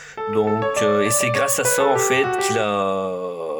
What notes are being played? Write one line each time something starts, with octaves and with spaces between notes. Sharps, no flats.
A4
A4
C#5
D5
D5
D5
C#5
B4
A4
G4
F#4
G4